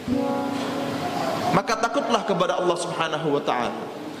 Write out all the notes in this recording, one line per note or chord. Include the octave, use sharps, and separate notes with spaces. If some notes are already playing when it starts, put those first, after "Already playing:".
B3 C#4